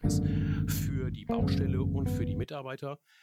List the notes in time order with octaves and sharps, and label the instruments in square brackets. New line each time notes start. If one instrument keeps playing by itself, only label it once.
[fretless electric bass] G#1 F#2 D3 A#3
A#3
G#1 F#2 C#3 B3
B3